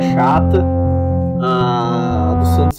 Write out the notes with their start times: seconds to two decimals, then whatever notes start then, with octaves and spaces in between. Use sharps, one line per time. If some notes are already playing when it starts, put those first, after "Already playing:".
Already playing: F3 C4
0.10 C3
0.35 F2
0.60 F2
0.85 C3
1.10 F3
1.35 F3
1.60 C3
1.85 F3 B3
2.10 F2
2.35 F2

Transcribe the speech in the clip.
chata. A do Santos